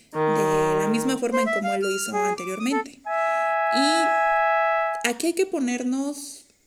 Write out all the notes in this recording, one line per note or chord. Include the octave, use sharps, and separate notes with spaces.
D#3
C5
E5
F5
F6
G#4
D6
D#6
A4
E5 G#5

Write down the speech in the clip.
de la misma forma en como él lo hizo anteriormente. Y aquí hay que ponernos